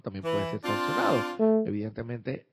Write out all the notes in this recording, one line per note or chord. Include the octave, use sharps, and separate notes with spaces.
E3
C4 D4 F4
A3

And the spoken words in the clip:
también puede ser sancionado. Evidentemente,